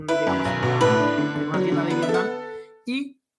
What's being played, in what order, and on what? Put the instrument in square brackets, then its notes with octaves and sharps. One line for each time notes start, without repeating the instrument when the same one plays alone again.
[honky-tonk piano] E4 [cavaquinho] B4
[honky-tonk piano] F#2
B1
B2
[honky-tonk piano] A2 [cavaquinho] B4
[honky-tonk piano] D4
D3
D3
F#3
D3
[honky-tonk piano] B3 [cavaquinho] B4
[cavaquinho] E5
[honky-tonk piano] A4
[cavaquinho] F#5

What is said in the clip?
digamos, en una, en una tienda de Vietnam y